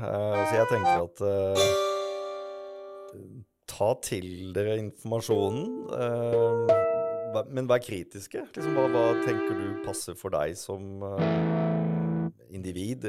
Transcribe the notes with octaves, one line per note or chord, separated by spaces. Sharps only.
D#4 G5
B4
F3 G5
C#4 G4 D5 F5
A4
A#4
E5
E4 G4
E2 E3 A3 E4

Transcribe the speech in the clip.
Uh, så jeg tenker at uh, ta til dere informasjonen, eh, men vær kritiske. Liksom, hva, hva, tenker du passer for deg som eh, individ?